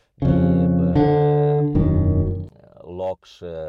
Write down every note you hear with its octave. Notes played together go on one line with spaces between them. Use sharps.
F2 C#3
D3
E1 F#2 D#3